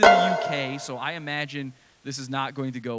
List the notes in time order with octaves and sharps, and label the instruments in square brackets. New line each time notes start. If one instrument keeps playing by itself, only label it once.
[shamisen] B4 E5 F5